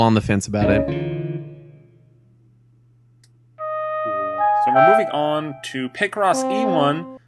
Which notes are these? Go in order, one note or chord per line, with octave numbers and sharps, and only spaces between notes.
C#2 A#2 C#3 D#4
D3 E3 F4
D#5
G#5
E5 G5
C4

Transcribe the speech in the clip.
on the fence about it. Cool. So we're moving on to Picross E1